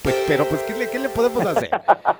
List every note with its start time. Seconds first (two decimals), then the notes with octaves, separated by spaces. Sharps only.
0.06 G4 A4 A#4 C5 E5 G5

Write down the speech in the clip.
Pues, pero pues, ¿qué le, qué le podemos hacer?